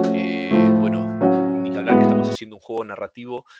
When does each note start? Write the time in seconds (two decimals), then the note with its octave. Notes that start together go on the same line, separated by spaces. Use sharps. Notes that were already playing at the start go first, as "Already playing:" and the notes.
Already playing: F3 A3 C#4 F#4
0.51 A2 F3 A3
1.21 F#3 C#4 F#4
1.89 A2 G#3 B3 F#4